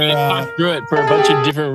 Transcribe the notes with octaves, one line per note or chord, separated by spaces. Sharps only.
A#4
A4
G#4
G4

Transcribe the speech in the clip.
we uh, talked through it for a bunch of different